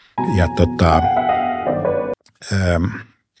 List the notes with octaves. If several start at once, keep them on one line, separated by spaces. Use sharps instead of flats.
F1 E2 B2 F#3 G#5 A#5
F#5 G#5
F5 G5
E5 F#5
D#5 F5
G1 F#2 D#3 C5 D5
B4 C#5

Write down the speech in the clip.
Ja tota, ähm,